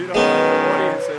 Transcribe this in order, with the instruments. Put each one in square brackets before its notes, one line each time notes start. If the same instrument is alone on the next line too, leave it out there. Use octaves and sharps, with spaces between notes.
[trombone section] D#3 F#3 C#4 [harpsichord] G#3 B3 [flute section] B4 C#5